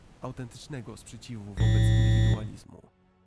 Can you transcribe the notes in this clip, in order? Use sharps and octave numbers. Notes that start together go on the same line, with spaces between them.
A#1 A2